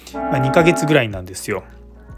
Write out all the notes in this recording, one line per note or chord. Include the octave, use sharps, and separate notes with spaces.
D3 G3 A3 C4 C#4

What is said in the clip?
まあ、2ヶ月ぐらいなんですよ。